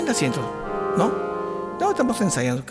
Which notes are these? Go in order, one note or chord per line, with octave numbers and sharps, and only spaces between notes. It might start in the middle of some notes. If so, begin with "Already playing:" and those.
Already playing: G#2 D#3 G#3
F4
G2 F3 G#3 G4
F4
A#2 F3 G#3